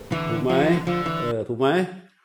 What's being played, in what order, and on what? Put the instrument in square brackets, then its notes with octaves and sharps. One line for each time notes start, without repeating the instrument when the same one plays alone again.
[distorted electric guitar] D3 [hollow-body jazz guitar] E3
[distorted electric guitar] D3 [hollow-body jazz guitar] F3
[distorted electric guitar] D3 [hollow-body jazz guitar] F3
[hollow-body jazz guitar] E3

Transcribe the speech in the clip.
ถูกไหมเออถูกไหม